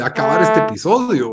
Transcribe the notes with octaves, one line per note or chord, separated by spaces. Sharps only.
A3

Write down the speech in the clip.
va a acabar este episodio.